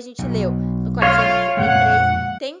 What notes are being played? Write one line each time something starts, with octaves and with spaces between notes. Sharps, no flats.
B1
A3 F4 C#5 F5
F2 A#2 G#3 F#5